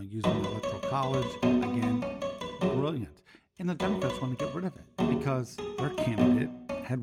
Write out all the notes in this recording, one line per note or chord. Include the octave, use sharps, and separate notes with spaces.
F#2 D#3 F#3 B4
B4
C#5
C#5
B4
C#5
B4
B1 B2 F#3 C#4
B3
B3
C#4
C#5
B4
F#2 C#3 F#3
F#2 F#3 B4
C#5
B4
C#5
D#2 C#3 F#3
G#4
F#4
D#4
B1 B2 F#3
C#4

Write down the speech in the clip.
using the electoral college. Again, brilliant. And the Democrats want to get rid of it because their candidate had